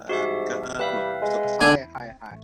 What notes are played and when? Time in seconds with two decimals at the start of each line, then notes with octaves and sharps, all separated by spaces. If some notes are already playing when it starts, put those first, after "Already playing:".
0.09 G#2 F#4 G4 E5
0.79 G3 B4 E5 F5
1.22 G#3
1.61 D3 D4 G#5